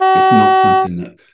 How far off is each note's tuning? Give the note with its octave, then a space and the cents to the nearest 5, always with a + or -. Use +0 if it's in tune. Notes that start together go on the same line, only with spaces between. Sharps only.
F#4 +40